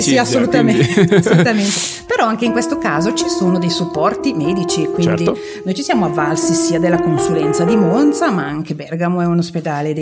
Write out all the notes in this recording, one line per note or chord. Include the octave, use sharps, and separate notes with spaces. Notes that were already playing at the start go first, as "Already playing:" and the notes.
Already playing: F4
F4
E4
E4
F4
E4
F4
G4
E4
F4
G4
G#4
F4
E4
E4
F4
G4
G#4
A#4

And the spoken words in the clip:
Sì, sì, assolutamente, assolutamente. Però anche in questo caso ci sono dei supporti medici, quindi certo. noi ci siamo avvalsi sia della consulenza di Monza, ma anche Bergamo è un ospedale